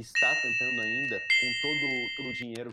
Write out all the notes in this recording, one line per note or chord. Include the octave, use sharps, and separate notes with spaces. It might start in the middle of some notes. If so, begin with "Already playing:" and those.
A#6 E7 F7
C7 G7